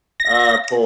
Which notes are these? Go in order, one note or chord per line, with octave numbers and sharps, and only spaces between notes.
A#6